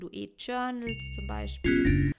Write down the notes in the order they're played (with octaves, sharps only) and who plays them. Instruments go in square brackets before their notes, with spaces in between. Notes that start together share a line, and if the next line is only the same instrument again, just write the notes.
[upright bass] C2 [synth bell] C#7 F7
[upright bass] E1 F3 [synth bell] B3 C#4 F4
[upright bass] F#1 D#2 [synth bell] D4 A#6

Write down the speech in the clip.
du eh journals zum Beispiel,